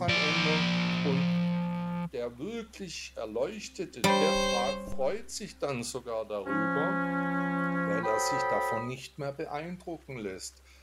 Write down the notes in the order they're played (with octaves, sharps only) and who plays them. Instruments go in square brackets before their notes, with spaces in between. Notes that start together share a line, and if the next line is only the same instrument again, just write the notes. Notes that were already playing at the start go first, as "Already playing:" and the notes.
[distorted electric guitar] F3 D5
[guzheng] G3 [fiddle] C#4 C5
[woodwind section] F3 C#4
F#3 A4 C5 G5 B5 D#6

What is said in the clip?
dran ändern. Und der wirklich Erleuchtete, der freut sich dann sogar darüber, weil er sich davon nicht mehr beeindrucken lässt.